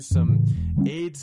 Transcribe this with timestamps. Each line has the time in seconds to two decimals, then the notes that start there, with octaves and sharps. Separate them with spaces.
0.11 F#2 E3
0.28 A2 C#3 E3
0.56 E1
0.76 D3 G3 B3 C#4